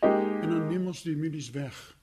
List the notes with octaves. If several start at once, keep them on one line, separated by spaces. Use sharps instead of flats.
G#3 A#3 D#4 G4 D#5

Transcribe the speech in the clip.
En dan neem ons die mielies weg,